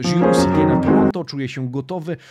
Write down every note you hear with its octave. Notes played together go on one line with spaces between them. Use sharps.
F3
A#3 C#4 G#4 C5
F#2
D#3 F#3
F2
D#3 G#3 C4 F#4